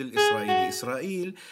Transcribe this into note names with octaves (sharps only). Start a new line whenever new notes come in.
G#4
F#4